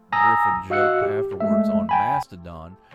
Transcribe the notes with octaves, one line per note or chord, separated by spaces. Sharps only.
G#5 A#5 D#6 E6 A#6
F#4 D#5 F5 E6 F#6 C#7
G4
G#3 A3 E5
G5 G#5 B5